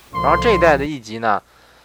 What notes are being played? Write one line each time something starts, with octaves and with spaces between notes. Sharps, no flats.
B1 D3 F3 A#3 C6